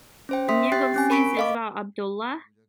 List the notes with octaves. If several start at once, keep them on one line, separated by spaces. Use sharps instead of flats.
C#4 C5 G5
E5 C6 D#6 B6
G4 G5 F#6 A6 C7
C4 C#4 G#5
A#4 B5 C#6 B6 D7
D#5 F5 D6